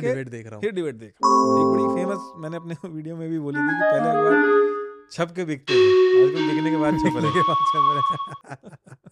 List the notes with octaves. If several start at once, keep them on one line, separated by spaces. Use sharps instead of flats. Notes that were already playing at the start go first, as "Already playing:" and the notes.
A3 C4 G4 B5 C#6
D4
G#5
D#5
A#3
G#4
D4
G#4
F#4
D#4
C#6